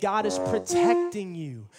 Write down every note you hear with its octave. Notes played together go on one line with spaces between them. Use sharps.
F#2
F4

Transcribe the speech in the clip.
God is protecting you.